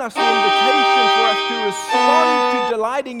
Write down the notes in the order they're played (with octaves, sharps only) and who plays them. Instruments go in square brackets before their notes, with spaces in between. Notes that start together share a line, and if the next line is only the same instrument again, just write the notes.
[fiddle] D#4 G4
B3 A5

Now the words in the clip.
us the invitation for us to respond to delighting